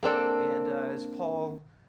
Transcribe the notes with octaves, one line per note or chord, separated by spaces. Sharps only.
A#3 C4 D4 A4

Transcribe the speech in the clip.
And uh, as Paul